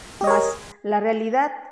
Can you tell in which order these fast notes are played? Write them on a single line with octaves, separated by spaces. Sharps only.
G4 D#5 C#5 A#4